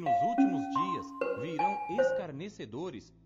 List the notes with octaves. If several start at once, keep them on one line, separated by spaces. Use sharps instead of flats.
F5
C#4
C6
B4
G#5
C5